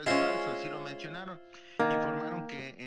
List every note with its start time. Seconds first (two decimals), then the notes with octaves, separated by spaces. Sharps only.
0.06 G#3 C#4 E4 F4 C5
1.80 D#3 A#3